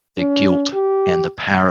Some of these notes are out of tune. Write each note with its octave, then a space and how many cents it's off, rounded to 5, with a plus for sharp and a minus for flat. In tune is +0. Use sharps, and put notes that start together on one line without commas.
C#4 +35
G4 -15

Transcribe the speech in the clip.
the guilt, and the power